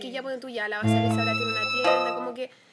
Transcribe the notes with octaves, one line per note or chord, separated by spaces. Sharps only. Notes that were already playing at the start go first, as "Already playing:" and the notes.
A2 F5
E6
F3 D#5